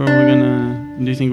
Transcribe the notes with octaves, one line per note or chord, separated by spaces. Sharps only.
D4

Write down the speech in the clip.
are we gonna? Do you think